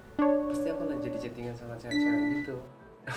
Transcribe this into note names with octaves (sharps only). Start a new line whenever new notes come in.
D4 C#5
D4 B6